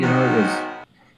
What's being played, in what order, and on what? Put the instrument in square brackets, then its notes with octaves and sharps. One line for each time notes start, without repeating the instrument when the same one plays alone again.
[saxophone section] G#2 D#3 F#3 B3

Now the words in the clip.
You know, it was